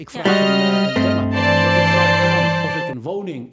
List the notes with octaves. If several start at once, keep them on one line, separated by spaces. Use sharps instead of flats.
G3 G#3 F#4 D#5 F6
G2 A3 C4
E3 C5 D5 A5